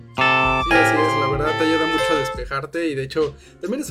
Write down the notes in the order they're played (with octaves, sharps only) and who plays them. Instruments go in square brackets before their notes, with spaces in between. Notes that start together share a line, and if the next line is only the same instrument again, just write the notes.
[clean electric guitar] C3 A4 [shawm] D6
[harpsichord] A2 C4 [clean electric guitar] G4 G#5 [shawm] A#4
[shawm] C6
A4
[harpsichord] C5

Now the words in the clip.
Sí, así es, la verdad te ayuda mucho a despejarte y de hecho también es